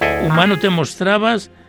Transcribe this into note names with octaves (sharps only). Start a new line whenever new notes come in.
D2 E4 G#4 A4 D#5 G#5
D#3 A#3
G#4